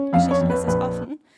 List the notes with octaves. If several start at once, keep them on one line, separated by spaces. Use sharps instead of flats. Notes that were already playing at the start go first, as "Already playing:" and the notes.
Already playing: C#4
F2 F5
C#5
F2
B4
A#1 B4